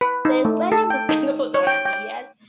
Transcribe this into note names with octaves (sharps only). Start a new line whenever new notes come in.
B4
D#4
A3
A4
G5
D#4
C#5
G5
G5